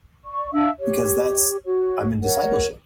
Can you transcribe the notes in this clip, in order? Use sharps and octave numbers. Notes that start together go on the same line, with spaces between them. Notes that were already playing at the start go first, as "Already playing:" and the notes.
D5 C#6
D4 E5 F5 E6
G4 C#5
F#4 C#5
A#4 C#5 F#5